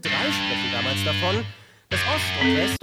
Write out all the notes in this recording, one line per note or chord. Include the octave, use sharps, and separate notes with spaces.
G2
F#2
C4 A4